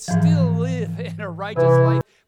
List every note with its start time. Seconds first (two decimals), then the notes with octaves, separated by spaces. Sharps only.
0.08 G#2 E3 F3
1.56 C3 E3 E4